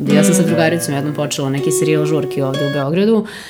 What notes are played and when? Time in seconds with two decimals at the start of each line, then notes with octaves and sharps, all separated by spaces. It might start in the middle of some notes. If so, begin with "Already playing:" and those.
0.10 B3
0.48 A#2
1.58 F#4
2.54 C#5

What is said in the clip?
Ja sam sa mm. drugaricom jednom počela neki serijal žurki ovde u Beogradu